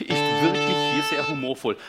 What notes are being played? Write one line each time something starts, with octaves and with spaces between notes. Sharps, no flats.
D3 A4
A4